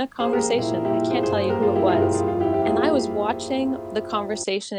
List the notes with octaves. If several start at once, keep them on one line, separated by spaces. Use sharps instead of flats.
A#3 G#4 C5
G4 A#4
G3
A#2 E4
G3
A#2 E4 G4
A#3 G#4 C5
G2 G#4 C5
G#4 C5
A#3
G4 A#4
G2 F4 G#4
G3 E4 G4
G2 F4 G#4
G4 A#4
G2 F4 G#4
F2 F4
F2 E4 G4
E4 G4
A#3 F4 G#4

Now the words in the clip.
a conversation i can't tell you who it was and i was watching the conversation